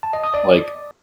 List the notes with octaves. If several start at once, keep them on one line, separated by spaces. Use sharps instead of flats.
A5
D#5
D#6
D5